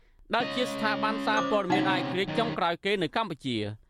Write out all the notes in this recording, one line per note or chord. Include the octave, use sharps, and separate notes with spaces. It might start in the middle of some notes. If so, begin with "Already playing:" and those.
C#4 D#5
C5 D6
C3 C#4 D#4 F#5
F#2 D#3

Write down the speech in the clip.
ដែលជាស្ថាប័នសារព័ត៌មានអាយក្រិចចុងក្រោយគេនៅកម្ពុជា